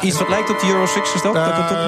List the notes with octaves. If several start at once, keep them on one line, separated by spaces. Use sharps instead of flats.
D4 A4 D5 D#5 B5 C6